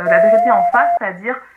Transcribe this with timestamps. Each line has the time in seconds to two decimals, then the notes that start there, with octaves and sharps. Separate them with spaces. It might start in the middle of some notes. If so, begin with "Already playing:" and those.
0.06 E5
0.39 F5
0.72 G5
0.76 F5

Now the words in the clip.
Euh, la vérité en face, c'est-à-dire